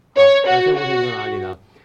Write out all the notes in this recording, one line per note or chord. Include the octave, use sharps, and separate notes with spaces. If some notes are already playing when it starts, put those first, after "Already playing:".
C#5
F#4
F#4